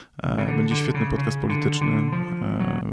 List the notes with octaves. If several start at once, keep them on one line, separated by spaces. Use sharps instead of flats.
C#3
C#3
D3
D3
C#3
C#3
D3
D3
F3
F#3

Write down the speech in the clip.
Będzie świetny podcast polityczny.